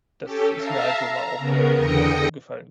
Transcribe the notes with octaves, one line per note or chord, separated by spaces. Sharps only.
C#4 G4 A4
E5 F5 A5 A#5
A#5
C#3 B3 A#4
E2 D3 G5 D#6 A#6 C#7